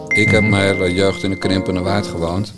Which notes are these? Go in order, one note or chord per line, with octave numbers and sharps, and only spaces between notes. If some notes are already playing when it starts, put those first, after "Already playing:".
Already playing: C3 D#3 A3 C4 D#4
C3 C7
D#3 A3 C4 D#4
F3
A#3 C#4 F4
F3